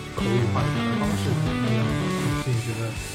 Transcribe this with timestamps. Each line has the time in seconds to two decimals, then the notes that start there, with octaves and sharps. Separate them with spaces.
0.21 G3
0.39 G2
0.56 D3
0.75 A#3
0.92 G#3
1.10 G2
1.28 D#3
1.46 B3
1.64 A3
1.82 D3
2.00 F#3
2.18 D3